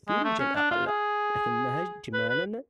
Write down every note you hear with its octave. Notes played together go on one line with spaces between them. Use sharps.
G#3
A3
C#4
D4
F4
G#4
B4
B4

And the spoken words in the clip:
ثلوجا أقل لكنها إجمالا